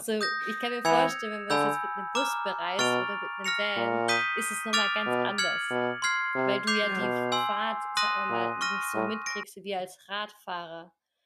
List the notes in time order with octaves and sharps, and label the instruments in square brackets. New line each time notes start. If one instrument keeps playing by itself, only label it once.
[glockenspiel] D#6 G6 A#6
[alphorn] E3 [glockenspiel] E6 G#6 C#7 F7
[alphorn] D3 [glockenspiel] G#5 B5 E6 G6
[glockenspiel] A#5 D6 F6
[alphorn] B2 [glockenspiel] C#6 F6 A6 D7 F7
[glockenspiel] F6 A#6 C#7 F7
[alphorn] A#2
[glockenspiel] D#6 G6 B6 D#7 G7
D6 F6 A6 D7 F7
[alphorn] B2
[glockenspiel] F6 G#6 C#7 F#7
[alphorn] B2
[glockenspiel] C6 F6 G#6 C7
[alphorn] C3
[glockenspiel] D6 G6 C7 F7
[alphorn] B2
[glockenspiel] G#5 C6 E6
C6 D#6 F#6 A#6 D#7
[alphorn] A#2
[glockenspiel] C#6 F6 A#6 D#7
[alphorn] A2
[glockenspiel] A#6 D7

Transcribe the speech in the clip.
So, ich kann mir vorstellen, wenn man es jetzt mit einem Bus bereist oder mit einem Van, ist es nochmal ganz anders weil du ja, ja, die Fahrt, sag mal mal, nicht so mitkriegst wie als Radfahrer.